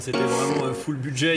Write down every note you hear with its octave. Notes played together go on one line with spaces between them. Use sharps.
F#3 A#3 C#4 C#6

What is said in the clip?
C'était vraiment full budget.